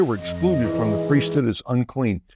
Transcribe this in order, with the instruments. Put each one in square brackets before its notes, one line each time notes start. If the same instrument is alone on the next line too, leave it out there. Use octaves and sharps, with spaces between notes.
[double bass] F2 [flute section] D#5
[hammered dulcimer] G#2 [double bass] E3 [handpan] E4 B4 D5